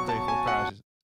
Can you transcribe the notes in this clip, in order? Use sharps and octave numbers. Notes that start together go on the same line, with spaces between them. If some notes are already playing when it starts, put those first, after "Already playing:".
Already playing: B2 F#3 C#6
A5
G#5
F#5